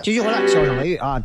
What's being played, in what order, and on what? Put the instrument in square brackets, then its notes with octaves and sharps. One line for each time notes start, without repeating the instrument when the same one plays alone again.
[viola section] G3 B3 C#4 F#4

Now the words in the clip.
继续回来，笑声雷雨啊！